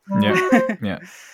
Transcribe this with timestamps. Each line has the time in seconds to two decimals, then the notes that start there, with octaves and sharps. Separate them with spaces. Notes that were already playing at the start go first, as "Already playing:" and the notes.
0.09 G3
0.29 F#4
0.49 C5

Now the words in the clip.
Yeah, yeah.